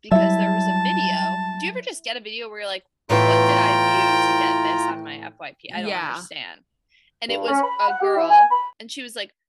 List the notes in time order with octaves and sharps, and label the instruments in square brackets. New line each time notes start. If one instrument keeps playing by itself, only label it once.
[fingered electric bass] F#3 G3 [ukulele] E4 E5 [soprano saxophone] A5
[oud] A2 E3 B3 [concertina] F4 A#5 [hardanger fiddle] G5
[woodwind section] G2
C#4
B5
F#5
G4
E4
G#5
B5